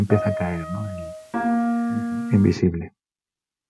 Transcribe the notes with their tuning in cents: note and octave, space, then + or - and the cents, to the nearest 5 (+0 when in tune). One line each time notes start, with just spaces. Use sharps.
D#5 +15
A#3 +10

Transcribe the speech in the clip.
empieza a caer ¿no? invisible.